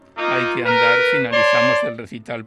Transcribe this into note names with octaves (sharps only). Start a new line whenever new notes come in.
A#3 D#4 F4
A#4 B4
C#5 D5 A5 C6